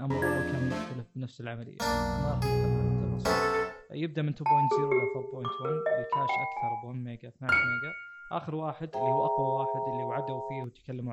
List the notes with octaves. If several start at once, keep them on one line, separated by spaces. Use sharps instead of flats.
F2 C4 D4 G#4 A#5 B5
F4 D5 A5 G#6
F3 A3
B1 F2 A#3 D4
G#4
C3 B3 C#4 A4
A5
G#4
G4
D6
A#4
D#5
B5
G5
G#5
F6 C#7
G#4 C5 E5 G5 A#5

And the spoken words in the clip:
أمر ولو كان يختلف بنفس العملية. ما راح ندخل بهذه التفاصيل. يبدأ من 2.0 إلى 4.1 ال cache أكثر ب 1 ميجا 12 ميجا. آخر واحد اللي هو أقوى واحد اللي وعدوا فيه وتكلموا